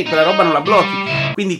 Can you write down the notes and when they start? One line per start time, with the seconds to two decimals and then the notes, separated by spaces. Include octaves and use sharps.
0.06 D#4 D#5
0.66 G3
1.07 C#2 E4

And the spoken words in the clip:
e quella roba non la blocchi. Quindi